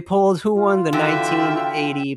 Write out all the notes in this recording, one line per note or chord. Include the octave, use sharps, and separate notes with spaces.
F4
D3 E3 F#4 E5 G5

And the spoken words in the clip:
polled who won the 1980